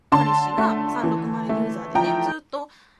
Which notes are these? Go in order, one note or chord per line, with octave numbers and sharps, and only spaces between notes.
D3 A5 C6
A3
E3
A3
F3 G5 A#5